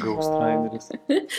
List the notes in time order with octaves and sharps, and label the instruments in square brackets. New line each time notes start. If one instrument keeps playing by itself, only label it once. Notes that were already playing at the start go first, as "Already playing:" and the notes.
[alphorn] D#3